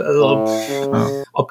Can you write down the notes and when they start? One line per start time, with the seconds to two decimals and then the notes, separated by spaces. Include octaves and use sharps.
0.20 A2
0.68 C#3